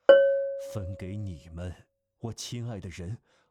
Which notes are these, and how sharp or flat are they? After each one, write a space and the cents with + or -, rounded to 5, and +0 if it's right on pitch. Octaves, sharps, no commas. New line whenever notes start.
C#5 -10